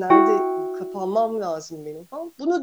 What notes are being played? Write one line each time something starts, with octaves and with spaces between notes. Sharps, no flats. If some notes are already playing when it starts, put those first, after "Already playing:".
E4 F#4 G5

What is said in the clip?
nerede kapanmam lazım benim? falan. Bunu